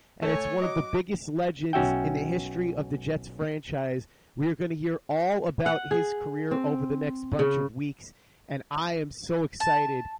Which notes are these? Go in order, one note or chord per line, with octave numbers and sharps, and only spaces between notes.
A3 A4 C#5 G#5
F#3 D#5 D6
B1 C#4 F#4 E5 G5
F#5
G#4
C4
C#3
A5